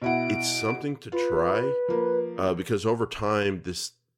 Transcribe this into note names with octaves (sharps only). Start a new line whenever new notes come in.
B2 E4 F#5 D7
F4 B4
F3 A#3